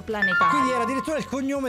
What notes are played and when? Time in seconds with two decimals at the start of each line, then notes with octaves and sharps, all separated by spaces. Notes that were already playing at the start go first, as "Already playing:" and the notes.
0.22 A6
0.32 F6
0.41 C#6
0.50 C6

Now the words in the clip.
planetario. Quindi era addirittura il cognome